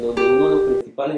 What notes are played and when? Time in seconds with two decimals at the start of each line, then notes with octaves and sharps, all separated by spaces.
0.17 G4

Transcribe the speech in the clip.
donde uno de los principales